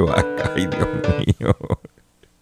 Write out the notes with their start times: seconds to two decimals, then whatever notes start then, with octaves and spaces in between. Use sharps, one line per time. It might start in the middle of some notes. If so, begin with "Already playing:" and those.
0.07 D3 D4 B4
0.39 D#3 D#4
0.72 D#3 D#4 B4
1.04 D3 D4